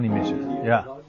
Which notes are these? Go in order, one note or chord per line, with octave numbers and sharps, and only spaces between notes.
F3 G#3 D#4 G#4
C#3
F#3 B3 F4 G#4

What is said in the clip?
niet missen. Ja.